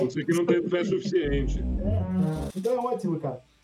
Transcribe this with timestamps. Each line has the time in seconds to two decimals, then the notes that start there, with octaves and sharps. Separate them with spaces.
1.24 G#1
1.41 F#1
1.55 B1
1.71 E1
1.84 F#2
2.00 F#3
2.19 D#3
2.36 C#2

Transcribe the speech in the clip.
Você que não teve fé suficiente. É. Então é ótimo, cara.